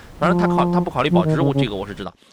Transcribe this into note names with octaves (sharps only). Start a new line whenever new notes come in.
F3
F3
D#3
C#3
C#3